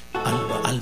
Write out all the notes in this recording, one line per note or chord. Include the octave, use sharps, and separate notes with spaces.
G#2 F#4 A4
A4 C#5
E3 G#3 A4 C#5